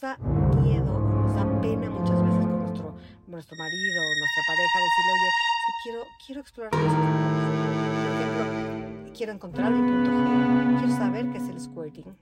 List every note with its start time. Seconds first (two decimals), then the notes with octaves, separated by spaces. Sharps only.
0.20 F#1 C2 D3
0.81 A1 F2 G#2 F3 C#4
1.92 E2 G#2 F3 A3
3.50 A#6
4.20 A#5
6.73 A2 D#3 G3 A#4
9.52 C#3 B3